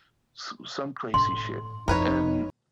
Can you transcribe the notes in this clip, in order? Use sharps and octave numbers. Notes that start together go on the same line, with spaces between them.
A2 C6
F2 D#4 A#4 B4 C#5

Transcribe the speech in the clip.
s- some crazy shit. And